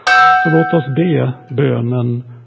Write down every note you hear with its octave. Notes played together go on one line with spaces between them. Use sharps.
F#5 E6 G6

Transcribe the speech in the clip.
Så låt oss be bönen